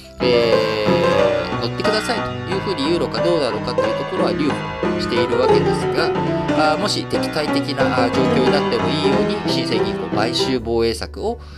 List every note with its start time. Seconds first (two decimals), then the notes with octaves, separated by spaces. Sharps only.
0.20 F#2 C#3 F3
0.33 D5
0.43 C#5
0.52 G#1 C5
0.86 F#2 C#3 F3
1.03 C5
1.12 C#5
1.18 B1 D5
1.52 B2
1.84 B1 D#5
2.17 B2
2.52 G#1
2.84 G2 D#3
3.17 G#1 D5
3.50 G2 D#3
3.78 C5
3.83 G#1 C#5
4.17 G#2 F3
4.50 G#1
4.83 G#2 F3
5.16 F1 B4
5.32 A#4
5.43 A4
5.49 F2 D3 F3 G#4
5.66 G4
5.81 F1 F#4
5.98 F4
6.03 F#4
6.15 F2 D3 F3
6.27 E4
6.48 B1 D4
6.56 D#4
6.64 D4
6.81 B2
7.14 B1 C4
7.48 B2 C#4
7.80 G#1 C4
7.98 C4
8.13 F#2 D#3 B3
8.25 B3
8.30 A#3
8.46 G#1 G3
8.79 F#2 D#3
9.04 G3
9.12 E2 G#3
9.45 C3 E3
9.72 F#3
9.78 E2 G3
10.12 C3 E3
10.39 G3